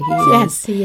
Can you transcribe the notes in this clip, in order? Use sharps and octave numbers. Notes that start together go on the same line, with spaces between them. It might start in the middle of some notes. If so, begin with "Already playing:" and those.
B5
F5
D6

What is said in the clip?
he is. Yes, he